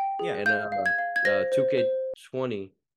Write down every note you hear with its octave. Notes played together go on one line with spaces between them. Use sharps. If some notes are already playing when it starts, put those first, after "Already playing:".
Already playing: G5
G#4
F5 G6
F5
G#6
F5
G#6
C5 A#6
C5
C5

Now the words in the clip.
Yeah, and uh, uh, 2K20